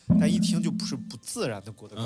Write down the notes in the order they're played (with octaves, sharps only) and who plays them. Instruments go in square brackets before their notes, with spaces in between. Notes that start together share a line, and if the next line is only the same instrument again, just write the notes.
[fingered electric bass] F3 G#3 A3 B3